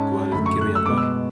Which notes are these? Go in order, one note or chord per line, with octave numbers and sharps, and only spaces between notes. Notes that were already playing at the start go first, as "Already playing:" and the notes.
Already playing: G#2 G#3 C#4 A5
F#2 D3 A3 B5
C#6
F#6
E6
B2 G#3 B3 D6
E6